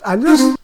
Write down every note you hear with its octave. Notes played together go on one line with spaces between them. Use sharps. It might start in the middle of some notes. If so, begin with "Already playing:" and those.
D#4
C4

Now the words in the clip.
Αλλιώς...